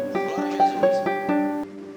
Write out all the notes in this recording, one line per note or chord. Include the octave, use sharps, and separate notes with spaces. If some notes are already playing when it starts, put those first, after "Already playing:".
Already playing: C#5
G4
D4
G5
C#5
G4
D4